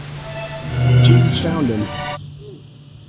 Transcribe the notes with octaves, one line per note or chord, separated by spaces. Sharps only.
E5 A5
D#2 B2 F5 F6 F#6 C#7
F#2 G5
D5 F#5 A#5 B5 D6